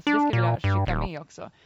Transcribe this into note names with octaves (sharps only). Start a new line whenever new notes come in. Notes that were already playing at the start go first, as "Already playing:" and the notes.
D4
A#2
G2
D#1